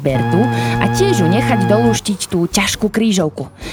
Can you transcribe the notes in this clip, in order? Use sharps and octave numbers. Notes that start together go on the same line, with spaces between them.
A#2 G#5